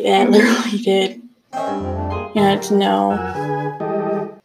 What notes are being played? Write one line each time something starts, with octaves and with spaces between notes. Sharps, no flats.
A#3 B3
D#3 C4 C#4 E5 G5
G2
F2 C4
A3 D4
A#3 G#4 C6
D#2 A2 A#4 E5 A5 C6
F#3 G4 A#4
F2 F#3 A#4 F#5 G#5 E6
D3 G#4 B4 G#5
E3 G3 G#3 G4 A4 D#5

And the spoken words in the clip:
That literally did. You know, to know